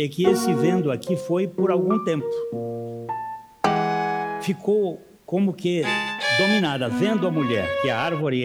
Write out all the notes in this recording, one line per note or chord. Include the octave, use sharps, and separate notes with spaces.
A#3 F#4 A#4
C5
F#3
D6
A#4
A#2
A5
E3 G#3 G4 F#5 G#5 F#7
G#3 A5
D5 G#5
B3
C#5